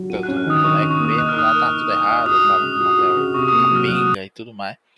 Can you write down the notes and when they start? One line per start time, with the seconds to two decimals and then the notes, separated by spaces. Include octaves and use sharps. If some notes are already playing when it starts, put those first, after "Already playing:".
Already playing: F#3
0.10 F#4 D#7
0.23 F#6
0.28 C#4
0.37 F6
0.46 D#3 D#6
0.64 D#3 C#6
0.82 C#4
0.91 C#6
1.00 A#3
1.05 D#6
1.18 D#5 F#6
1.29 F6
1.36 D#4 D#6
1.49 A#4 F6
1.73 D#4
1.90 D#4
2.08 D#5
2.26 F#4 D#6
2.44 G#3
2.62 C#3
2.80 F#4
2.98 F#4
3.17 C#3
3.34 C3 C#6
3.48 A#3 D#6
3.71 F#3 F6
3.88 F#3 F#6